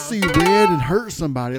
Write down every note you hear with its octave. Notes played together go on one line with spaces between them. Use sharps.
C#4
B3
C#4
G4
A4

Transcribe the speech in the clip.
see red and hurt somebody.